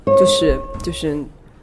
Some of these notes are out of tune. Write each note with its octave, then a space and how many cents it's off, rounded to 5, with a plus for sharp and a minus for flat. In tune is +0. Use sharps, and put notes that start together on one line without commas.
C#5 -35